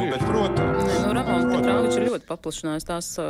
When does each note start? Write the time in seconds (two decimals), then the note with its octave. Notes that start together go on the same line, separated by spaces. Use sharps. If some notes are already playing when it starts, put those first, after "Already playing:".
Already playing: G5
0.20 C2 C3 F3 A3
0.56 C2 C3 E3 F5
0.74 A5
0.91 C2 B2 A3 F5
1.27 B2 B3 F5
1.62 A2 F3 B3 F5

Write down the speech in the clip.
Nu, ir. bet, protams. Nē, nu, nu, Ramona Petrāviča ir ļoti paplašinājusi tās